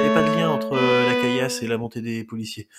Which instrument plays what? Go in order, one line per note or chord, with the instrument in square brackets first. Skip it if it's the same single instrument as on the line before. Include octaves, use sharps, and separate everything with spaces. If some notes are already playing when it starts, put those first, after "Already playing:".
Already playing: [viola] A3 [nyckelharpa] C#5
[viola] B3 [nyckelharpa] B4